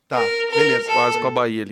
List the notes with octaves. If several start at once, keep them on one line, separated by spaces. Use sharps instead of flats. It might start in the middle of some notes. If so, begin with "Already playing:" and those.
A#4
A#4
A4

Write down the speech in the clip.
Tá, beleza. Quase com a Bahia ali.